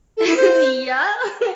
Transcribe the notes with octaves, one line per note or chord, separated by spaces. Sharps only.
A4
E4
C5